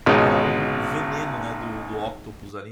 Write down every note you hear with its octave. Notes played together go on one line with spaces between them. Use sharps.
G#1 C#2 B2 G#3 D#4 C#5